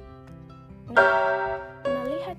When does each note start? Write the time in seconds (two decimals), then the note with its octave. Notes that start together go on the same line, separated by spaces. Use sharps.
0.97 G4 C#5 E5 A#5 F6 G6
1.85 C#5